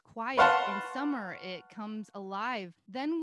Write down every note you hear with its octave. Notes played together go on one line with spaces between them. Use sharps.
B4 C#5 F5 F#5 A5 C6